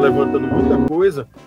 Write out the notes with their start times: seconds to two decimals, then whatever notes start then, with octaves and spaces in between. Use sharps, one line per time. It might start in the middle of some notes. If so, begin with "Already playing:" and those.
Already playing: F#2 D#3 B3 F#4
0.51 D#2 C#3 B3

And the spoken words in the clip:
levantando muita coisa,